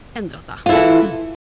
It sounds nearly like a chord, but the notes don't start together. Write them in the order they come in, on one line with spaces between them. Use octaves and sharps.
F4 E4 A4 E3